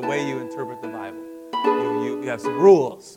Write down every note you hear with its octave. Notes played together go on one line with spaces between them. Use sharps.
E4 B4 A5
E4 B4
B5
D4 G#4 B4 A5
D4 G#4 B4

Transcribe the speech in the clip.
way you interpret the Bible. You, you, you have some rules